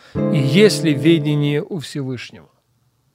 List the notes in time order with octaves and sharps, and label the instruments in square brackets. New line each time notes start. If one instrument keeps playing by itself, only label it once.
[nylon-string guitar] D3 G#3 E4 C5